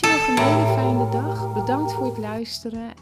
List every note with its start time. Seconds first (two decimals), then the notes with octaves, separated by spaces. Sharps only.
0.04 A4
0.37 A2 G4 A#4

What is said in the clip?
je nog een hele fijne dag. Bedankt voor het luisteren